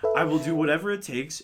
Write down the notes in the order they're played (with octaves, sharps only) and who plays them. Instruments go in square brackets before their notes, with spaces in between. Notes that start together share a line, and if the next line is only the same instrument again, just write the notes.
[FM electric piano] A4 B4 E5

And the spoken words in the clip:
I will do whatever it takes.